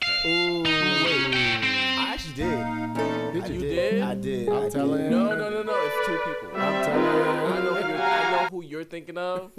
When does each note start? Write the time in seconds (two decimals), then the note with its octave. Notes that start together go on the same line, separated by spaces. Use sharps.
0.03 F5
0.65 D#4
1.07 C#4
1.33 C#5 G5
1.63 C4
2.41 A#2 D#4 F5
2.95 E2 A3 C#4 D#4 A4
3.49 C2
3.77 C5
3.91 G3
4.48 G#4
4.76 C#4
5.10 A#3
5.31 F#6
5.71 A4 B4 D5
6.53 G3 C4 E5
6.93 C4 D#4 F4 G#4 A#4 B4
7.46 F#3 F5
7.95 F#4 G4 F5 F#5 G#5 A#5